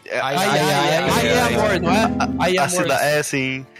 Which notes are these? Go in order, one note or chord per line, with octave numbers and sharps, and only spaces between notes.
E2 G#2 C3 A4 B4
G#3 B3 C4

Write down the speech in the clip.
É, Ai, Ai, ai, ai, ai, é amor, não é? Aí, A amor, cida é, sim.